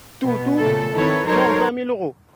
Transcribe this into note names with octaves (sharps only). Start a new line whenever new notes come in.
B2 B3
A#2 C#3 A3 A4
D#3 C4 E4 A4 B4 C#5
F#3 D#4 A4 A#4 C5 C#5